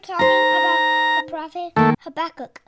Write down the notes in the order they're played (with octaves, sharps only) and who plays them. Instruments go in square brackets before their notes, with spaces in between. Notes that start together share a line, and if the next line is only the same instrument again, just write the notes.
[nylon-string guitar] D#4 C5 [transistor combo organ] A#5
[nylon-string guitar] D#3 A#3 [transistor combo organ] A3